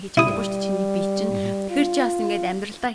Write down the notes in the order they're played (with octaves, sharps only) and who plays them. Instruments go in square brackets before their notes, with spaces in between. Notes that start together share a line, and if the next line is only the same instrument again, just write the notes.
[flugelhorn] G3 [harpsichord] E4 D#6
[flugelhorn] F4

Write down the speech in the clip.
хийж чадахгүй шүү дээ чиний бие чинь. Тэгэхээр чи бас ингээд амьдралдаа